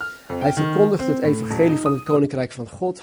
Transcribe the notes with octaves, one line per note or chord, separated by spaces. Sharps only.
F6
F2
G5
D#3
C4
A2
D#1
D#4
D#6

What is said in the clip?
Hij verkondigde het evangelie van het koninkrijk van God.